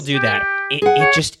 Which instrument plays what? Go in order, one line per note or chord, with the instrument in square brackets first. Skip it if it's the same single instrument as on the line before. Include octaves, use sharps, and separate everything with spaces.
[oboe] G4
[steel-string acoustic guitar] G#4 F#5
[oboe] C#5